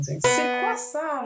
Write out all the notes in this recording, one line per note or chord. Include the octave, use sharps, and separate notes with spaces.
B3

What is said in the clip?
c'est quoi ça?